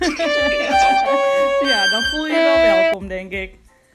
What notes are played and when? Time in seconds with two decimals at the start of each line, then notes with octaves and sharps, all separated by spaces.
0.23 D5
0.72 G5
1.07 C#5
1.66 G6
2.31 E4